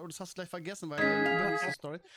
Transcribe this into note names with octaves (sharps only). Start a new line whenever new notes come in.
G#2 C#4 G#4 G#6 B6
F5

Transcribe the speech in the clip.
Und das hast du gleich vergessen, weil der übernächste Story.